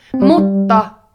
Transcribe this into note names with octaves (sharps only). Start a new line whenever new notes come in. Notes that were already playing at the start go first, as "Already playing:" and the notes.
C4
G3
D#4
G3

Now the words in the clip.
Mutta